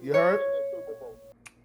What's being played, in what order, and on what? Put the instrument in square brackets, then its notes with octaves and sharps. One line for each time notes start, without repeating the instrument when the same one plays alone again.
[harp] C#5